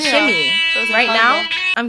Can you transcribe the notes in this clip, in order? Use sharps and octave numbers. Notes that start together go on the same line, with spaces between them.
D#4
E4
E4
F#4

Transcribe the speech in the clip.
shimmy. Was right now, I'm